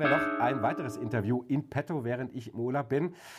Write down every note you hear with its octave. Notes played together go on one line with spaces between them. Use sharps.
D4 D#4 G#4 C#5 E5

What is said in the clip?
wir noch ein weiteres Interview in petto, während ich im Urlaub bin,